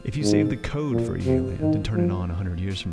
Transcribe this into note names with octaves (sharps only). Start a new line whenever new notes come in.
G#2
A#2
C3
D#3
F3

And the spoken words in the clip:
If you save the code for EA Land and turn it on 100 years from